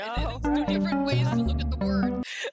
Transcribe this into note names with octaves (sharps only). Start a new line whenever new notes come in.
A1
D4
G3
C#4
B2
A#3
D2
G3
B3